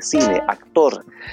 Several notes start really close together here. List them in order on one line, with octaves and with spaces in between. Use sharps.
D#5 D#4 D4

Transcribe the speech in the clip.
cine, actor,